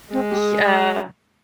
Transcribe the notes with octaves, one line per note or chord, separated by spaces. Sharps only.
G#3 C4
G4
G#4